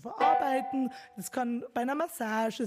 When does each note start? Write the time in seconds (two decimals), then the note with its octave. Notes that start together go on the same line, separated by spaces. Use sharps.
0.21 B4 F#5 G5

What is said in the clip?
verarbeiten. Das kann bei einer Massage